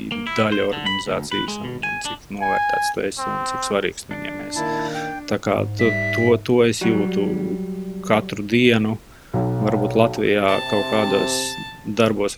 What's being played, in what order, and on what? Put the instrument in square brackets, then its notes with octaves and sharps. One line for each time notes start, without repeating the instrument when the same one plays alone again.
[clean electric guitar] A#3
E4
C5
D3
B5
D2
B4
G#3
B2
G#5
D4
[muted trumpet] G#5
C4
[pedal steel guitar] D4
[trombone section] A#2 D#3 A#3 [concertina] E4 A5
[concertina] G5
[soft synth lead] G#2
[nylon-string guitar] G3 E5 [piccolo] B6
[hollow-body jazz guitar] F#3 G3
[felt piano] B1
[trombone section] C3 [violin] A5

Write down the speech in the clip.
daļa organizācijas, un, un cik novērtēts tu esi un cik svarīgs tu viņiem esi. Tā kā tu, to, to es jūtu katru dienu. Varbūt Latvijā kaut kādos darbos,